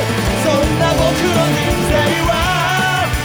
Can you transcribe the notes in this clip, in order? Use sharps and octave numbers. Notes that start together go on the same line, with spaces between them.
A#3
G3
C4
D#4
A3
D3
C4
D#4
A3
D3
A#3
F4
G3
A#2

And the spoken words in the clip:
そんな僕の人生は